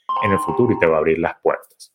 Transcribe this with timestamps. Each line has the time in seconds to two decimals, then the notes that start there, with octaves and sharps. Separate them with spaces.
0.09 C6
0.16 C5 G5 A#5
0.32 D#4
0.48 G4 G5 A#5
0.64 D#4